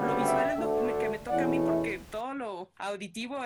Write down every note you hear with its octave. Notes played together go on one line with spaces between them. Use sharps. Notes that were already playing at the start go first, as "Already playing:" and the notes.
Already playing: D2 C#3 G3 B3
E5 G5
D2 D3 A3
E2 B2 A3 C#4 E4 D5 F#5
C#5 E5